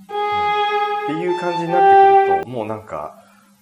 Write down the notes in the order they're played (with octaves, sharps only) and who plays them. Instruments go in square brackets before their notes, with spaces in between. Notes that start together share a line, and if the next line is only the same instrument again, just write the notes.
[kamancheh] G#4
A5
G4